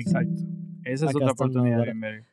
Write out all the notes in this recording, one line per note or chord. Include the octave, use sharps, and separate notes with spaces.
E3 F3 G3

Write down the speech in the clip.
Exacto. Esa es Acá otra oportunidad, bien verga.